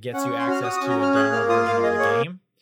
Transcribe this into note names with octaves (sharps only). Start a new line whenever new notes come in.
C#4 F#5
C#6
C#4
C6
F#4 F6
F#4 D#6
D#6
C#4
A#5
C#4 F6
G#4 F#6
A#3 F6
F4 D#6
A#3 F5
G#4 D#5
A#3 C#5